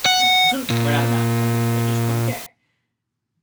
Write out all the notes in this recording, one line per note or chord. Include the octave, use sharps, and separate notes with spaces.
F#5
A#2